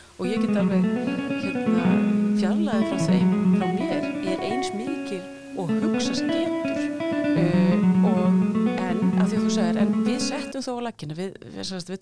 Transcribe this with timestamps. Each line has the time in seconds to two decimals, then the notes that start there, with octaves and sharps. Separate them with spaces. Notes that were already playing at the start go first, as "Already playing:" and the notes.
0.24 B3
0.37 A3
0.48 G#3
0.59 F#3
0.71 F#3
0.84 A3
0.96 B3
1.07 C#4
1.19 C#4
1.30 C#4
1.43 C#4
1.55 B3
1.66 A3
1.78 B3
1.85 F#3
1.91 G#3
2.73 A3
2.81 E4
2.92 C#4
3.00 E3
3.08 F#3
3.21 F#3
3.32 G#3
3.45 F#3
3.53 G#3
3.62 F#4
3.80 E4
3.92 D4
4.03 C#4
4.15 D4
4.27 E4
4.39 F#4
4.51 F#4
4.87 C#4
5.69 A3
5.82 A3
5.94 B3
6.05 C#4
6.17 D4
6.29 E4
6.46 E4
6.65 C#4
6.76 D4
7.00 E4
7.12 D4
7.24 D4
7.36 E3
7.53 F#3
7.72 G#3
7.83 F#3
7.95 F#3
8.07 A3
8.17 G#3
8.25 F#3
8.42 G#3
8.55 A3
8.66 B3
8.89 A3
9.02 F#3
9.13 F#3
9.25 G#3
9.37 A3
9.80 G#3
9.93 A3
10.06 B3
10.21 C#4